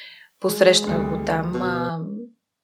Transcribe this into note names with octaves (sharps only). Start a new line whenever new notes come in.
G#3
D2 G3
B2